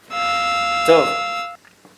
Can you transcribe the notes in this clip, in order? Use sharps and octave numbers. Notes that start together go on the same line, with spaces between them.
F5 E6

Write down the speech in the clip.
טוב,